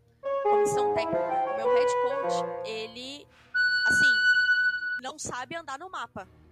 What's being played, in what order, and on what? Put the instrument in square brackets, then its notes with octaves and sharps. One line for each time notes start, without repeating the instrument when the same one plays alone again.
[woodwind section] C#5
G#4
G#2
E4
F3
G5
C#5
B4
C#5
F3
[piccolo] F#6